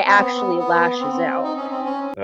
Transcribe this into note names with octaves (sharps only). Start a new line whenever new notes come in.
C4
B3
B3
B3
C4
D#4
C#4
C4
C#4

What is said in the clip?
actually lashes out. all